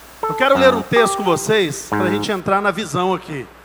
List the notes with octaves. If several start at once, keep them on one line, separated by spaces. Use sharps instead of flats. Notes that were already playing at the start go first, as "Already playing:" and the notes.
A4
F#2
G4
G#2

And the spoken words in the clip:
eu quero ler um texto com vocês para a gente entrar na visão aqui.